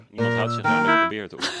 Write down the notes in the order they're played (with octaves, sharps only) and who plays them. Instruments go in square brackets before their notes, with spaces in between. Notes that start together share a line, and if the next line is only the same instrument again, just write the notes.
[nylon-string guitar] A#2 [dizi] A#4
[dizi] E6
[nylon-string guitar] D#3 A#3 [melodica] A#4 [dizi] G5
[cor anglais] E4 [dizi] G6